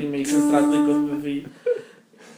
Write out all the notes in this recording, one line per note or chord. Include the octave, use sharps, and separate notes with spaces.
D4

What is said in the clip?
Y me hice el trato y cosas así.